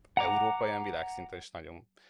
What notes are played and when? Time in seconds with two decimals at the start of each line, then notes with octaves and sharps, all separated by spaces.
0.17 F#5 A#5 D6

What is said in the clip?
európai, hanem világszinten is nagyon